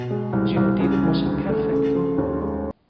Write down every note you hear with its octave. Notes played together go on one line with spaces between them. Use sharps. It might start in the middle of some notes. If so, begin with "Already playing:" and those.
Already playing: B2
G#3
C2
C2
C#3
E3
D2
A3
C#3
F3
D#2
G#3